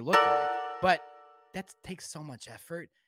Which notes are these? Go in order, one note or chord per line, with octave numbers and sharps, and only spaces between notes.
A4 A#4 D5 F#5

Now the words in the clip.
look like. But that takes so much effort,